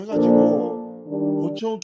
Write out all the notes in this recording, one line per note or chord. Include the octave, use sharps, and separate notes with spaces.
A#2 F3 A#3 D4 A4
D#3 G3 D4